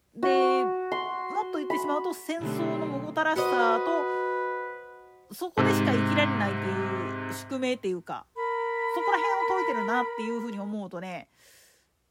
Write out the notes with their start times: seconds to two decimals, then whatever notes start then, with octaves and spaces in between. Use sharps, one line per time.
0.23 F#4
0.92 C6
1.70 B5
2.41 B1 D3 A3 C4 D#4 E4 G4
3.36 F#4 B4 C5 D#5
5.57 G#2 C3
8.36 A#4 B5